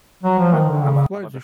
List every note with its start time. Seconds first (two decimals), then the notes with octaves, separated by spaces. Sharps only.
0.23 F#3
0.39 F3
0.54 D#3
0.69 D3
0.84 C#3